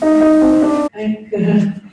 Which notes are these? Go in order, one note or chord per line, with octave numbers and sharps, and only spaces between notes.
D#4
D#4
C4
D4